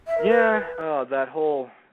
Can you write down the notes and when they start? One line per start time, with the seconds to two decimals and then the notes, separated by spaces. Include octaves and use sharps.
0.06 E5
0.17 A#4
0.28 B4